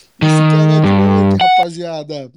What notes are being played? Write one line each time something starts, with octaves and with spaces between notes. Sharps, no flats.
D#3
G2
F#5